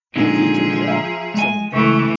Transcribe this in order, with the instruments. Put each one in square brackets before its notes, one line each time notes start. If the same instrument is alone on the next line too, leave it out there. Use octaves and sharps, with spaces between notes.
[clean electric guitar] A#2 D3 G#3 [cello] F3 G#4 [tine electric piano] A#3 C4 D#4
[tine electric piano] E5 F5 A#5
[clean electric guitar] G#3 G#5
[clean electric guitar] C#2 [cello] E3 A3 [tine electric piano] B4 C#6